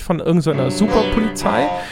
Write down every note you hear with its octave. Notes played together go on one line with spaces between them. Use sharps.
G2 C3 F#3
A#3 B3
F2